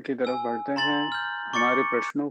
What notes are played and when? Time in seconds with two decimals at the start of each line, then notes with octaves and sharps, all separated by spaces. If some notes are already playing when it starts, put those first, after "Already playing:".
0.25 G#5 E6
0.76 A#5 C6 A6 F#7
1.12 F6 G6
1.53 C#6 D6 A6 C#7